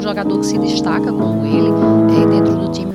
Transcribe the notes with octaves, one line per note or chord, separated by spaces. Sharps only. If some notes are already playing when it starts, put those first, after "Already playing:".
Already playing: D#2
C#3 G#3 D#4
D#2
C#3 G#3 D#4
A2
E3 G#3
A2
E3 G#3
E2